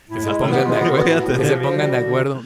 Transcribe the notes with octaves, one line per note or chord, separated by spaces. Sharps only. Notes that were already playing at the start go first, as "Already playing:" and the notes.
A2 E4
G#3
A2
B3 G4
G#3 F4
B3 F#4
B3 F#4
A2
A2
F3 G4
F3
F#4
F3
G3
D3
D3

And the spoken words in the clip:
Que se pongan de acuerdo. Que se pongan de acuerdo.